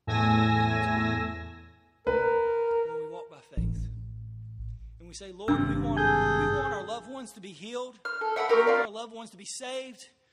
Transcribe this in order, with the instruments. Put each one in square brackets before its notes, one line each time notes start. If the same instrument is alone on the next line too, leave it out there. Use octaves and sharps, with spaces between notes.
[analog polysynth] E2 A2 G#5 E6 A#6
[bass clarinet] A#4 [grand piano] B4
[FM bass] A1
[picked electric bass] G#1 G2 C3 [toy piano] D4 E6
[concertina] G#4 A4 [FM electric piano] G#5 G6
[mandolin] F6
A4
E5 F#5 G5 B5
G4 A#4 A#5 C#6
F4 D5